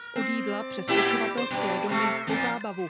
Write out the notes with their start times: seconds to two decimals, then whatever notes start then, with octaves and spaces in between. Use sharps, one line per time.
0.16 C4
0.87 A#2 E4 G4
1.37 C5
1.51 G2 B2
1.89 C3 A3
2.27 F2 A#2 F3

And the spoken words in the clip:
Od jídla přes pečovatelské domy po zábavu.